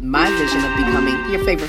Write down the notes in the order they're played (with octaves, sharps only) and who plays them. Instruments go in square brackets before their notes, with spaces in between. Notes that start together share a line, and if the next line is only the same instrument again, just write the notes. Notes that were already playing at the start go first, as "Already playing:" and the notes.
[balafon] E4 [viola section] G4 A#5 [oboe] C5
[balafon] C#4
A#3 F#4
[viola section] G4